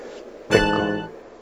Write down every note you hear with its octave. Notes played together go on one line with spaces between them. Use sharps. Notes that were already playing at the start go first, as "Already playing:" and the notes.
A1 G#2 A5 F#6